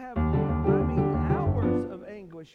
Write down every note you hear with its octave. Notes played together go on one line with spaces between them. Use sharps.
D#2
D3 G3 D4 G4
D#2
D3 G3 D4 G4
D#2
D3 G3 D4 G4
D#2
D3 G3 D4 G4
G1
F3 B3 D4